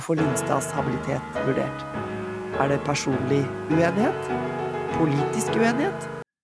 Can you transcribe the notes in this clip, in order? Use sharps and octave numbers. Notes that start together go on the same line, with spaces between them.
F#1 F#2 E3 B3 E4 A4 C#5
D#2 D#3 G#3
C#2 C#3 G#3 D#4 B4 D#5
A1 G#2 F#3
D#2 D#3 G#3 A4 C#5
G#1 G#2 F#3 C#4 E4
G#1 F#2 C#3 G#4 B4
F#4 A4
F#1 F#2 E3 B3 E4 F#4
G#4
F#4 A4
G#4
F#1 F#2 C#3 E3 B3 G#4
F#4 A4
F#1 F#2 E3 A3 G#4 B4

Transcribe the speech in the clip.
få Lindstads habilitet vurdert. Er det personlig uenighet? Politisk uenighet?